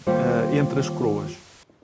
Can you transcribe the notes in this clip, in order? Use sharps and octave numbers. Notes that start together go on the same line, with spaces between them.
D#2 G3 F4 C5 F5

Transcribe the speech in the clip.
uh, entre as coroas.